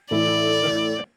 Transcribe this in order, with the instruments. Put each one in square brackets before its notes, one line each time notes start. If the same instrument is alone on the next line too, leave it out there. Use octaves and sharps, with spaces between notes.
[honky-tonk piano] A2 E3 A3 E4 [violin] D5